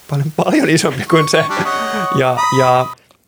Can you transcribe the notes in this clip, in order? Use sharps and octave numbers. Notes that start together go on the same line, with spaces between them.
C#6
G3 D4
C#5 D#5 F#5
A#5 B5 D#6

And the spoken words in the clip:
paljon, paljon isompi kuin se. Ja, ja